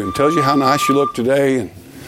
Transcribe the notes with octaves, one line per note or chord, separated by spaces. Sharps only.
D6